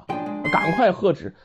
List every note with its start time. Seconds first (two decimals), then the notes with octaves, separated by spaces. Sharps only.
0.09 B1 F3 D4 G#4 G5
0.26 G#3
0.45 A3 C6
0.60 G3 G#5